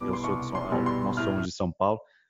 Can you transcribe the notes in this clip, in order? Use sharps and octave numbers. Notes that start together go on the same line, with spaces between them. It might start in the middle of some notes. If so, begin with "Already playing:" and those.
Already playing: C2 B2 G3 B3 E4 D6
C6
C2 C#6
C6
B2 G3 B3 E4
C6
A2 F6